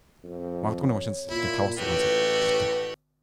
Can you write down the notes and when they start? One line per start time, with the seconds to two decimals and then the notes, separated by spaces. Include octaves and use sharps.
0.24 F2
0.83 C#5
1.30 A#2 E4 F4
1.78 A1 A3 F#4 G4 B4